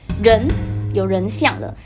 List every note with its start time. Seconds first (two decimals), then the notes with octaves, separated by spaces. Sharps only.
0.09 F2
0.30 F#2
0.49 G#2